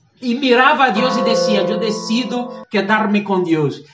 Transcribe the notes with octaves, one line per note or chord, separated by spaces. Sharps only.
F3 A3 B4